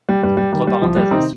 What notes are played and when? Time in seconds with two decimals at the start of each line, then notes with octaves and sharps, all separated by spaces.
0.09 G3
0.22 G2 G3
0.37 G3
0.53 D#3 G3
0.67 G3
0.82 C2 F3
0.96 G3
1.11 C3 D#3 C4 D#4